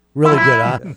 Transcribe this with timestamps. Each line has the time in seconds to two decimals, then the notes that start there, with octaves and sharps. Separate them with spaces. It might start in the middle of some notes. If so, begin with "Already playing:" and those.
0.24 E4
0.31 F3
0.38 E4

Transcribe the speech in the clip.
Really good, huh?